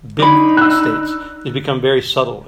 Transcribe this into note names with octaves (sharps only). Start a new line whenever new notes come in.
D4 D#4 B5
E6 F#6